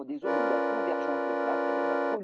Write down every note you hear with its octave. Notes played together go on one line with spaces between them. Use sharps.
C#4 F4 A#4 B4 D5